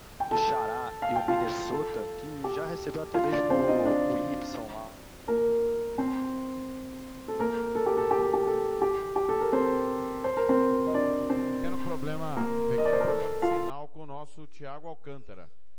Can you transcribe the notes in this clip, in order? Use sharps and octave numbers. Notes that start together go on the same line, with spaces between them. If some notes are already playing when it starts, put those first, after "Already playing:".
G5
A4 A5
F5
G5
F4 F5
A4
G4
F4 F5
D4 D5
C4 C5
D#4 D#5
D4 D5
A#3 A#4
C4 C5
A4
A#3 A#4
A4
G4
A4
G4
A4
G4
A4
G4
G4
A4
A#4
C4 C5
C5
A#4
C4 C5
D#5
D4 D5
C4 C5
A#3 A#4
D#5
D5
C5
A#4
A4
F4 F5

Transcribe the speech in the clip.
do Xará e o Minnesota, que já recebeu até mesmo o, Ibson lá, Pequeno problema, pequeno problema de sinal com o nosso Thiago Alcântara,